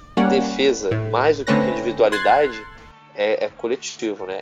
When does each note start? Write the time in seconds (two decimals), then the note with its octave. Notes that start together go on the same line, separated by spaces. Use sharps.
0.17 G3 A#3 C#4 F#5
0.91 A2
1.47 D3 A3 C4 C#4 B4 A#6
2.12 C6 F#6 G#6 A6 C7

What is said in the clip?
defesa, mais do que individualidade, é, é coletivo, né?